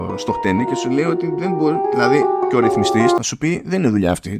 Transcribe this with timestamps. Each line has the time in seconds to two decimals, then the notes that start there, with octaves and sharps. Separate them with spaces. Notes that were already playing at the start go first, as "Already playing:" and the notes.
Already playing: A#3 D#4
0.09 B4
0.29 A#4
0.58 F#4
0.67 F4
1.06 F#4
1.44 G4
1.75 G4
1.84 G#4
2.03 G4
2.22 F#4
2.42 F#4
2.62 G#3 C#4 F4 G4
3.00 F4